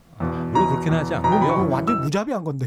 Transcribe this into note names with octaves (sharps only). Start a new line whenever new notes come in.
E2 B2
E2 B2 A#5
E2 B2
E2 B2 A#5
G5
B5
C#6
F#2 E3
E6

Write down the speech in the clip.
어, 물론 그렇게는 하지 그건, 않고요. 그건 완전히 무자비한 건데.